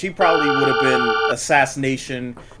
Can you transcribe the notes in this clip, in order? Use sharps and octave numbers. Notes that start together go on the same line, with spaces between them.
A4 G5 D6 F6 F#6